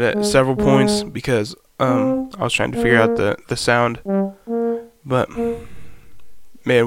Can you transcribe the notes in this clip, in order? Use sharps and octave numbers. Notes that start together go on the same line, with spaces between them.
G#3
G#3
C4
A#3
G3
A#3
A#3